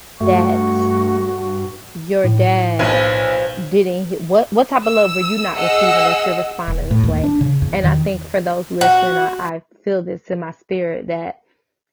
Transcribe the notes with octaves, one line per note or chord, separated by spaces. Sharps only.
G2 A3 F#4 C#6
A2
B1 F3 B4 G#6 D#7
E6
G#4 D#5 F#5 E6
E1
A2
D#2
D4
C#3
E2
D#3
F#4